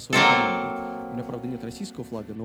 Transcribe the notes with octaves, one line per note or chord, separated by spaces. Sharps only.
F#3 A#3 C4 A4